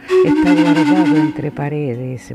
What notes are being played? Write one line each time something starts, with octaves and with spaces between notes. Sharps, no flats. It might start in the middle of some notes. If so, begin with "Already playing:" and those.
F#4
D4
D#4
D4
D#4
D4
D#4
D4
D#4
D4
D#4